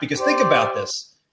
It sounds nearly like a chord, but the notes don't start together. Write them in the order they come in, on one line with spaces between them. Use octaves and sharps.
G4 C5 D5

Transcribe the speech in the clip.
Because think about this: